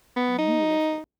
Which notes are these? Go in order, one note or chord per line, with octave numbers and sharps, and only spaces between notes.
B3
D#4